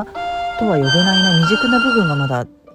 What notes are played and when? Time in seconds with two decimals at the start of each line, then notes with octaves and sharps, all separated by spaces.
0.15 F5
0.84 G6
1.46 F6